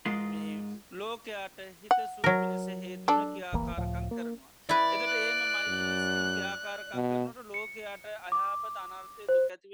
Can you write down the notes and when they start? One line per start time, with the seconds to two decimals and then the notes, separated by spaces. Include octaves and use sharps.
0.06 G#2 G#3 F4 A#4 C6
1.91 F#5
2.24 F#3 A#4
3.08 D4 A4
3.53 D1 G1 E3 A#3
3.77 C#2 A2 F3
4.11 A#3
4.69 E4 B4 D5
5.06 F#6
5.68 F#2
6.94 B2
7.54 C#7
8.32 D6
9.29 C5